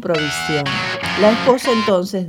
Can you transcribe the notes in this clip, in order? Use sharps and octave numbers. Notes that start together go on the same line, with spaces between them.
E5 F#5
A#2 F#3
F#2 F3
A#3 C6